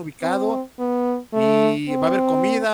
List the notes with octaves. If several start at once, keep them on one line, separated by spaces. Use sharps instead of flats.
C4
B3
A3
C4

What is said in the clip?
ubicado. Y va a haber comida,